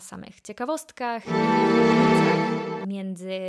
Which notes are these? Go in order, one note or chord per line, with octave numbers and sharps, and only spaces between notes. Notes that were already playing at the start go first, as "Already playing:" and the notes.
E3 G3 A#3 A4